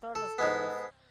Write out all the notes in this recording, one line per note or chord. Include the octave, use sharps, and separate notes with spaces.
A4
G#2 G#3 B3